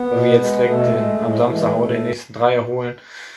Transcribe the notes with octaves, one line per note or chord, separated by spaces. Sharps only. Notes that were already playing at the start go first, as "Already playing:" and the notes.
Already playing: B3
B2
G#3
B2 A3
G#3
A2 G#3
A3
E3 G#3 A3
A3
A2 A3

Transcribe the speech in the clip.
weil wir jetzt direkt den, am Samstag auch den nächsten Dreier holen.